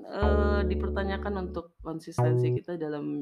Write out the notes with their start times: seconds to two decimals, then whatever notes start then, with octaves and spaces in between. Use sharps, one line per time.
0.22 D2
2.18 B2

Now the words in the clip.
eee, dipertanyakan untuk konsistensi kita dalam